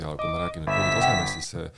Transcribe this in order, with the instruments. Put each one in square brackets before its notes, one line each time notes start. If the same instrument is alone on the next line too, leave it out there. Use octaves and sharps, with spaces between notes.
[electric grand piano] D#5 [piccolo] D6
[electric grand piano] G1 B5 [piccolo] E5 [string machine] B6
[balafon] F#5 G5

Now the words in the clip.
Ja kui ma räägin nüüd kooli tasemest, siis